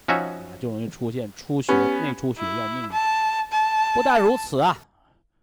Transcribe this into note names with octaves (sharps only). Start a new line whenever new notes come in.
F3 C#4 D#4 F#4 E5 G#5
B3 C#4 G4
E4
A5
A5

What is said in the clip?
啊，就容易出现出血、内出血要命的。不但如此啊，